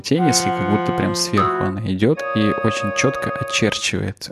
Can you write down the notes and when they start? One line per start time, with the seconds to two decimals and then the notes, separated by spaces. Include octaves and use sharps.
0.18 F3 F#5
1.38 A3 E4 F#4 D#6 E6
2.16 A#2 C#5 D#6